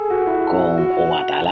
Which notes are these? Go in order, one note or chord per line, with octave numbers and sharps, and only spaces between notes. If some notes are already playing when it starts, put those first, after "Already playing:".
Already playing: G#4 A4
F#4
E4
F#4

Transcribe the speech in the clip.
con